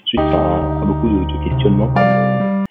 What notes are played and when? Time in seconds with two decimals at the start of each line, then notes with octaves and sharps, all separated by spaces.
0.17 D2 D#4 G4
0.62 D2
1.06 D2
1.51 C3
1.96 G3 D5 F5
2.40 G3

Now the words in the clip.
ensuite à, à beaucoup de, de, questionnements comme, euh,